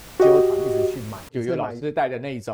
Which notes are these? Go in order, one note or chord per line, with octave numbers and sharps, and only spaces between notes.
F#4 G4 D#5